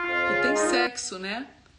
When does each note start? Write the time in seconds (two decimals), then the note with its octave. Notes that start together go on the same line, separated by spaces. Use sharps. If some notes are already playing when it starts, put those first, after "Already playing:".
Already playing: F4
0.08 F2
0.26 C#3
0.44 G#3
0.56 D#4
0.61 A#2 F4